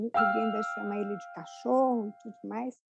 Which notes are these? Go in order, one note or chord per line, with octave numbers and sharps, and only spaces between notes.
F5 G5 E6 F6